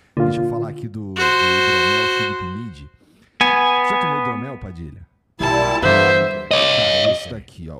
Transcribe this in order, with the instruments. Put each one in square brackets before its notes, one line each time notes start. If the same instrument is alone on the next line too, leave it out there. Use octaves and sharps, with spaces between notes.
[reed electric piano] A#2 F4 [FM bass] D3
[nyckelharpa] F#4 C5
[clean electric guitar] B3 [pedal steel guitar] G#5
[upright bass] B1 F#2 [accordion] A#2 G3 E4 [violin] A5
[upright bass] G2 E3 [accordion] D3 A#3 B3 [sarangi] C5 [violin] E5
[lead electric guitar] C#5 D#5